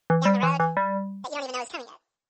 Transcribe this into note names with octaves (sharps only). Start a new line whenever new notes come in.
E3
G3
E3
E3
G3